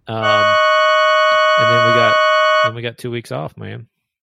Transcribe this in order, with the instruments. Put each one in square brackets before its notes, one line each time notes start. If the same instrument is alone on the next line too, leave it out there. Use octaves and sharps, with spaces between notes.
[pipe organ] D#5 C#6 F#6